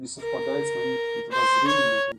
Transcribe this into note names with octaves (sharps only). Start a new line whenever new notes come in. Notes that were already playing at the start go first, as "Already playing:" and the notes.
A#4
C5
C#5